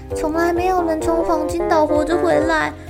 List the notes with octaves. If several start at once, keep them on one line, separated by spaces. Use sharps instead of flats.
G2
G#2
A#2
G#2
A#2
G3
F3
G#3
F3
D3
C3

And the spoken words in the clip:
从来没有人从黄金岛活着回来。